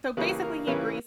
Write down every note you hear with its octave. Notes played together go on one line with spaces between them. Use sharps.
C#3 E3 G3 A#3 C#4 B4
A#4
C#3 E3 G3 A#3 C#4 B4